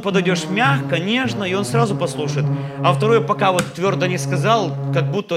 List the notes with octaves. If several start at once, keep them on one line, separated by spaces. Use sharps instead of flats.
F3
D#3
C#3
A#2
B2
C#3
C#3
C3
D3
C#3
C#3